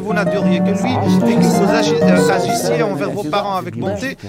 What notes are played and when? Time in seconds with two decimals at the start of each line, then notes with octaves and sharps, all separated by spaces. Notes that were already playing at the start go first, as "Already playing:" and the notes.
0.09 F3 F5
0.26 D3 D#5
0.41 F#3 D5
0.58 F#3
0.73 F2
0.89 G#2 B4
1.05 F#3 B4
1.21 A#3 D5
1.31 F3 D#5
1.42 F#5
1.52 G#3 F5
1.68 D4 D#5
1.85 D#3
2.01 F#3 D#5
2.16 D#3 B4
2.33 D#2 F5
2.48 B3 F5
2.60 D#5
2.65 D#3 D5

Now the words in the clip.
vous n'adoriez que lui et que vous agissiez envers vos parents avec bonté.